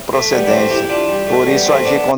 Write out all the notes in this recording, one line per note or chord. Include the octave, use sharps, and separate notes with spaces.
A3
G3 B3
D4
A3 C4
E4 G4
D4 F4
G3
A3
G3 B3
A3 C4
B3 D4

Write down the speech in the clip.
procedência. Por isso, agir com